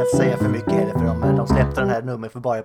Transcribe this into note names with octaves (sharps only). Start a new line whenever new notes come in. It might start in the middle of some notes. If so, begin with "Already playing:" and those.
Already playing: B4
C#3 E3 G3
G#2
E3 G3
E2
C#3 G3
C#2
G3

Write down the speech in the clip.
inte säga för mycket heller för de, de släppte den här numret för bara ett